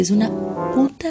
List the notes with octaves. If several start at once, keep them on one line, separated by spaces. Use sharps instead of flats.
G2 E3 F#3
E2 E3 F3